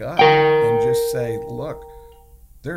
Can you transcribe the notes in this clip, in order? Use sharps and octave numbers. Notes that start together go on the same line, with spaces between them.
A#4 G5